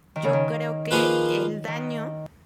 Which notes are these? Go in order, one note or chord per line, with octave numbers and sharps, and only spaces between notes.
D#3
C#3
D#3
F3 A#3 F4 G#4 B4
D#3